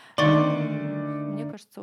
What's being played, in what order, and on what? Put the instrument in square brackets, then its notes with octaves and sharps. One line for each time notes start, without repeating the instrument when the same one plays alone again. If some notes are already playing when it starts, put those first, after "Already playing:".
[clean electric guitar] D3 A3 [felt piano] D#3 [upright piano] D5 [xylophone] C6 C#6 A6